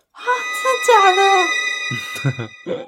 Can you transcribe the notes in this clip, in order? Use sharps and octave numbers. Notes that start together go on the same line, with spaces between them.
D#6 B6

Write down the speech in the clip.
啊，真的假的？